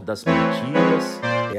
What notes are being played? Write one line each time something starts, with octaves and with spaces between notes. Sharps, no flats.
E3 A3 C4 B4 C#5
F3 G#3 C4 B4 C#5
A#2 C5 D5